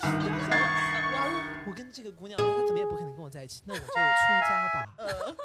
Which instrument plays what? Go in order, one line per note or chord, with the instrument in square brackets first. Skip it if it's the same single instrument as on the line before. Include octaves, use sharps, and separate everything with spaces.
[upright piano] G1 C2 D#3
[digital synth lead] C#6 [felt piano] G#6 A6 C7
[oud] G#4
[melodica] F5 A#5
E5 G#5